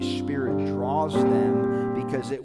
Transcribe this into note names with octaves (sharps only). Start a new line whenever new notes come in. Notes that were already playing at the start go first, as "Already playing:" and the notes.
Already playing: G2 G3 C4 F4
G2 D3 G3
A#2 G3 C4 G4